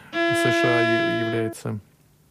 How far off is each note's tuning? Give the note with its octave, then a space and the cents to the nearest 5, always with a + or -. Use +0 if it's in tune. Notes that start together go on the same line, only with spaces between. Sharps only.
E4 +40